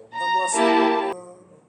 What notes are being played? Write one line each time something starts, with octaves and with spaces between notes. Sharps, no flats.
A#5
A#3 E4 G4 A5